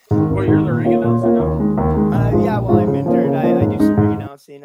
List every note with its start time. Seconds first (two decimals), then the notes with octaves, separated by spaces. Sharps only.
0.11 G#2 D#3
0.30 G#1
0.48 G#2 D#3
0.67 A#2
0.85 A#3 F4 C#5
1.04 A#2
1.22 A#3 F4 C#5
1.40 D#2
1.59 D#3 G#3
1.78 D#2
1.95 D#3 G#3
2.14 A#1
2.32 G#2 F3 G#3 F4
2.51 A#1
2.69 G#2 F3 G#3 F4
2.87 C#3
3.06 F3 A#3 C#4
3.24 C#3
3.43 F3 A#3 C#4
3.61 G#2
3.79 G#3 D#4
3.97 G#2